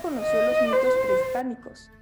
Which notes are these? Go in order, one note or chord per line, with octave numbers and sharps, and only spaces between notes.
D#5
C5